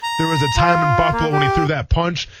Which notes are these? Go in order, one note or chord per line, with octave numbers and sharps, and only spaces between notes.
A#5
F4
A#3
G4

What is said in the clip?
There was a time in Buffalo when he threw that punch.